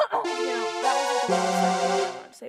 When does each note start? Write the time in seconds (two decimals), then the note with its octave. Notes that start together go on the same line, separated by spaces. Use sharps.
0.24 F4 A4
0.82 B4 C#5 F#5 G#5 A#5
1.28 F#3 G4 C5 F5 F#5